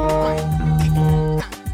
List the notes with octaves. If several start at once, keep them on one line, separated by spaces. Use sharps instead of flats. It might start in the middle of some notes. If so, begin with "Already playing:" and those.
Already playing: D#3 D#4
D#2
D#2
D#3